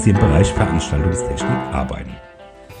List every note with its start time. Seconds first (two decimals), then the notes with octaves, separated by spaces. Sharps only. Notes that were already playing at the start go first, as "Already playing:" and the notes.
Already playing: A3
0.15 E2 B2
0.57 C2
0.98 B2
1.40 C2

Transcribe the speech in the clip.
sie im Bereich Veranstaltungstechnik arbeiten.